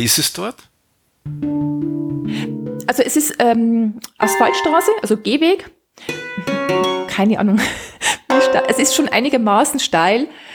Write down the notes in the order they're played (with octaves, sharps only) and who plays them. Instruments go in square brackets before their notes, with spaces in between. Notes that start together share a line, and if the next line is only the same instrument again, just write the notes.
[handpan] D3
D4
D3
E4
C#3
A3
A#4
B4
[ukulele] G4 [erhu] A#5 [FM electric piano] C6 A6 C7
[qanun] B4
C#4
F#3
C#6
[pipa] F#3 C4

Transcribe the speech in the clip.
ist es dort? Also es ist ähm, Asphaltstraße, also Gehweg. Keine Ahnung, wie steil. Es ist schon einigermaßen steil